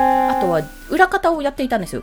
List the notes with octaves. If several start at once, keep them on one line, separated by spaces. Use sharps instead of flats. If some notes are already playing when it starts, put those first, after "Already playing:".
Already playing: C4 G#5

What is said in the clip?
あとは裏方をやっていたんですよ。